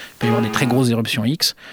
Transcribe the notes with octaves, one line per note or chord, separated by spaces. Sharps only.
A2 G#4